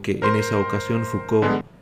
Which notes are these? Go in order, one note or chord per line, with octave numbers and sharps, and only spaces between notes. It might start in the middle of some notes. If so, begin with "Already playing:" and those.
A#4 C5 C6
D3 G#3 B3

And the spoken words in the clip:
que en esa ocasión Foucault